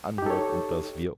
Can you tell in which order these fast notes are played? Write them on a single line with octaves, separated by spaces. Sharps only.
G4 D#4 A4 C#5